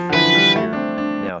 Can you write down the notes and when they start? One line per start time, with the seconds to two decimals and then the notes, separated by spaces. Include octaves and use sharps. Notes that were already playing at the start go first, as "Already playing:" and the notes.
Already playing: F3
0.09 D3
0.13 E3 B4
0.35 G3
0.56 A3
0.73 D4
0.76 C4
0.98 D4